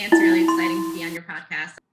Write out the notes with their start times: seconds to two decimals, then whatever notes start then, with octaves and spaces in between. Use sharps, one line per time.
0.12 E4
0.48 C6